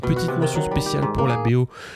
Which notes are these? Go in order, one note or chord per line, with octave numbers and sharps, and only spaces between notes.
B2
F#4
C3
D#3
F#3
G3
G4
G#2
A#3
G#4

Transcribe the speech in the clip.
petite mention spéciale pour la BO